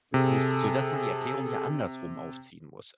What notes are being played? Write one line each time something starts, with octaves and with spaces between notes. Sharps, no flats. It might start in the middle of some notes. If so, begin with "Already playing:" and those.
C3 G#4 A4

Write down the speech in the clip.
Richtig. Sodass man die Erklärung ja andersrum aufziehen muss.